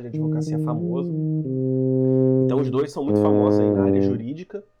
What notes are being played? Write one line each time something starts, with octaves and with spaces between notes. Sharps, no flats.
D#3
D#3
F3
D#3
C3
G#2
G2